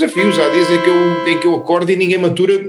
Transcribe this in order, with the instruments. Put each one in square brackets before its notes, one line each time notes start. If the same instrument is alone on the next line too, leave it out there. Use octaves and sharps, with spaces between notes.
[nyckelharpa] E4 C5